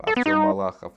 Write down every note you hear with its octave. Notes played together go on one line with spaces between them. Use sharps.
A4
B3
D#4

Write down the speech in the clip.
Артем Малахов,